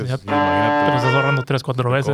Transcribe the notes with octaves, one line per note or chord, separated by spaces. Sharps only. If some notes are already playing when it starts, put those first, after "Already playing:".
D3
A#4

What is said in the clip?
Ya imagínate. te lo estás ahorrando tres, cuatro veces.